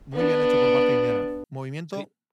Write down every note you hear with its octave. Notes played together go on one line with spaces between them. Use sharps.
B3 D4